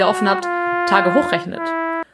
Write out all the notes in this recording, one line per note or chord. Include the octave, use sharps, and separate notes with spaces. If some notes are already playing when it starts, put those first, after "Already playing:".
Already playing: F#4
F4
E4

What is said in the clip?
ihr offen habt, Tage hochrechnet.